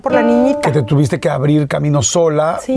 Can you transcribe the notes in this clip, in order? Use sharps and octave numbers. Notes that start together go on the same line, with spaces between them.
D4 D#4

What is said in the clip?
por la niñita. que te tuviste que abrir camino sola, Sí.